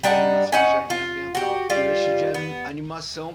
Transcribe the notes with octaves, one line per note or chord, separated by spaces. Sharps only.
G3 D4 D#4 F#5
C#4 D#4 F#5
F4
F#4 G4
G3 F4
B3